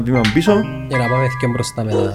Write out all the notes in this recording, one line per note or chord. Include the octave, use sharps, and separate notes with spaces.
G#1 G5 C7
A2 G4 D5 D#5 A#5 G6
C3 D#3
B5 D6 G#6 B6 C7
E4 F#4 G#4 A#4 B4